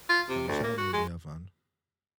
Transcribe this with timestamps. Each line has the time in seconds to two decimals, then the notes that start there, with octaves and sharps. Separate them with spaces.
0.09 F4
0.29 C3
0.48 D2
0.64 A#3
0.78 F#4
0.93 G#3